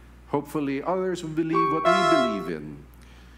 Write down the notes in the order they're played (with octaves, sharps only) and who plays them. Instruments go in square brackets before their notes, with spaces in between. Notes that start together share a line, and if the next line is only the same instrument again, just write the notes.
[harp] G4 C#6
[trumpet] F4 [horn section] E5